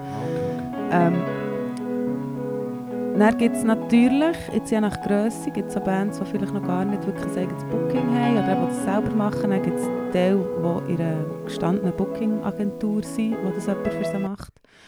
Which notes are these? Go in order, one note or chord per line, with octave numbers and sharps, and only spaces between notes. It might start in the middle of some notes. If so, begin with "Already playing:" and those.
Already playing: C#3 F#5
E3 B3
B2
G#3 C#4
C#3 E5
C#5
G#3 B3 B4
B4
B2
G#3
B3
C#3
G#3 B3
B2
G#3 B3
B2 C#5
C#5
G#3 C#4 E5
E5
E3 B4
G#5
C#4 F#5
E5
E3 G#5
C#4 G#5
E3 G#5
F#5
G#3 C#4 G#5
E3 G#5
G#5
G#3 B3 G#5
F#5
E3 G#5
C#4
C#3
F#3 C#4
E3 G#5
C#4
G#3
C#3
E3 B3
C#3 G#5
G#3 C#4 G#5
F#5
B2 B4
G#3 C#4
C#3
E3 B3
B2 G#4
B4
F#3 B3 G#4
G#4
B2 B4
G#4
F#3 B3 B4
B4
C#3 C#5
B4
G#3 B3 B4
C#5
E3 C#5
G#4
G#3 C#4 G#4
G#4
E3 B4
G#4
G#3 C#4 B4
E5
E3 B4
B3
E3
C#4
E3 G#4
B4
G#3 B3
C#5
E3 E5
E5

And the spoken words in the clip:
Ah, okay, okay. Ähm, dann gibt es natürlich, jetzt je nach Grösse, gibt es Bands, die vielleicht noch gar nicht wirklich ein eigenes Booking haben oder eben das selber machen. Dann gibt es Teile, die in einer gestandenen Booking-Agentur sind, die das jemand für sie macht.